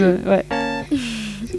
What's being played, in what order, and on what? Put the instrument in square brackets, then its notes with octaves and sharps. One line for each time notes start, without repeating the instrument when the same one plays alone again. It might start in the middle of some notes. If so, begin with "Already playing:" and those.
[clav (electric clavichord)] A#3 C#4 [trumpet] A5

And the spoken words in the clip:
euh, ouais.